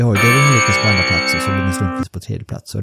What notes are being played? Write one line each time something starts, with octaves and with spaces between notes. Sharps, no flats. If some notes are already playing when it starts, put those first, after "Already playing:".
C4 D5 C#7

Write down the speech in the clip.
har ju David Malukas på andra plats och så Linus Lundqvist på tredje plats och